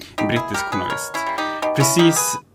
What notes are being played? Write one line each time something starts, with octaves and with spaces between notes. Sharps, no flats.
B2 D#4 G4
E4 G#4
G3 A#3 G4 A#4
G#4 B4
B2 A#4 C#5
C#4 E4
G3 A#3
D#4 G4
B2 D#4 G4
C#4 E4
G3 A#3 D#4 G4
G#4 B4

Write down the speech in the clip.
en brittisk journalist. Precis